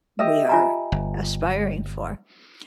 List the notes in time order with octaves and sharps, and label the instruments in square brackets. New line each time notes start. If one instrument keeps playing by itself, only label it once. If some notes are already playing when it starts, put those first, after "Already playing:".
[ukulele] G4 D#5 E5
[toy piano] F4 G#5 A#5
[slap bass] G1